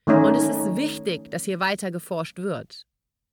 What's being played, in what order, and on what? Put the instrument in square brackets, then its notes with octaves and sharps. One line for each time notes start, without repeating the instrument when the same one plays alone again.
[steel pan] D#3 A3 C#4 D#4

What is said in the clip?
Und es ist wichtig, dass hier weiter geforscht wird.